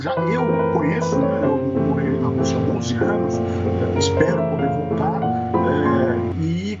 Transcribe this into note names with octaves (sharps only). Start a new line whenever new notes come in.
C5
E3 B4
A#4
A3 C4 A#4
B4
E3
B4
A3 C4
C#5
C3 C5
E3 A3 C4
C3
E3 A3 C4
A#2
F3 A3 C4
A#2
F3 A3 C4
C#3 A#4
C5
E3 A3
E5
C#3 F5
E3 A3
A#2 F#5
F3 A3 C4 B5
A#2 C6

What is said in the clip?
já eu conheço, né? Eu morei na Rússia há 11 anos, é, espero poder voltar é, e